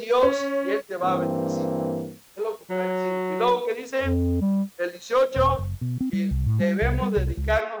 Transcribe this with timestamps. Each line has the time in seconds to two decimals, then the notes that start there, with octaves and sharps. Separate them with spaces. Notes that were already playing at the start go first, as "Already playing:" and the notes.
0.23 C#4
1.01 G2 E3 A#3 C4
2.69 F#3
4.03 F2
4.41 G3
5.36 D#1
5.59 F#1
5.81 B2
6.01 C4
6.13 G3
6.31 C2
6.46 A2
6.60 G3
6.82 C2
7.02 G3
7.16 C2
7.37 C#2